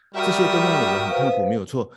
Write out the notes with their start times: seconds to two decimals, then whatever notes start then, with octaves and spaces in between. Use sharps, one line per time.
0.15 G3 F#4 A#4 E5 G5 D#6
1.09 B4 C5 F5